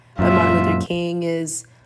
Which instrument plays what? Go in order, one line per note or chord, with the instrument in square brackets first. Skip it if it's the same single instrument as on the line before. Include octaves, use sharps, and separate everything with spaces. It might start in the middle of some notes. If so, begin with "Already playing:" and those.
[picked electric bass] F#2 A#2 [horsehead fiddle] F4 E5